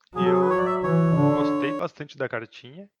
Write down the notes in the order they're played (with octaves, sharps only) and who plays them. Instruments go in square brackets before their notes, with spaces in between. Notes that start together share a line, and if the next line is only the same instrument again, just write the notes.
[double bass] F#3 [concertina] G#4
[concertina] A4
G#4
B4
C#5
D5
E5
[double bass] E3 [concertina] C#5
[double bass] D3